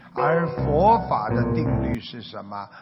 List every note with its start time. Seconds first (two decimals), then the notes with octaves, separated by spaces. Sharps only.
0.17 F#4 B4 C5
0.58 C2
0.88 F#5
1.29 B1 A#2
1.66 C2 A2